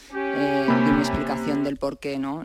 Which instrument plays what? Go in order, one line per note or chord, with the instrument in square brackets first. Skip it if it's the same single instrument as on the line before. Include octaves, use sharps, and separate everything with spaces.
[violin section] C#4 [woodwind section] G4
[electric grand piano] C3 B5 [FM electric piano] A#3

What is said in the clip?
eh, di mi explicación del por qué ¿no?